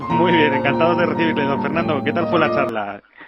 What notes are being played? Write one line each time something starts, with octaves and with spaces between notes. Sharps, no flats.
C6
A#2 A#5
A#5
C4
A5
A#2
G5
G2
A#5
A#3
A#5
G2
A5
A2 G5
A#3
D#5
F4 D5
D#5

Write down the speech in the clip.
Muy bien, encantado de recibirle, don Fernando. ¿Qué tal fue la charla?